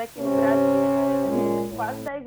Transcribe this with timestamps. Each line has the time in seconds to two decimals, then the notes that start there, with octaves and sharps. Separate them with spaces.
0.18 C3 C#4
1.27 A#2 G#3
1.69 A2